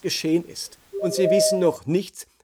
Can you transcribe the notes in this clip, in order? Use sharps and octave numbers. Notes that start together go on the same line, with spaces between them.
G4
D#5
G4
C5
D#5